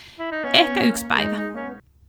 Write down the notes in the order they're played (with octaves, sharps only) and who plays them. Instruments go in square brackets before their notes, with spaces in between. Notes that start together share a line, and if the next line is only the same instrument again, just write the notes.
[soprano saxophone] E4
D#4
[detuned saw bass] B3 [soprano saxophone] C#4
[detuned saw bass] A#3
A#3
[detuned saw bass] G#3 [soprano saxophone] D#4
[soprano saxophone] D#4
[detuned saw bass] A#3 [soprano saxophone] C#4
[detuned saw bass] B3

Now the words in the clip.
ehkä yksi päivä.